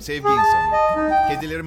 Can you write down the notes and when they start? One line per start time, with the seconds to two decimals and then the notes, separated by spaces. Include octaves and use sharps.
0.24 G#4
0.37 A5
0.72 D#5
0.96 D#4
1.11 G5